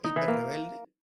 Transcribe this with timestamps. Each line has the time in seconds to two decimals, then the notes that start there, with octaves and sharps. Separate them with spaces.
0.04 D#4
0.16 E3
0.28 A#3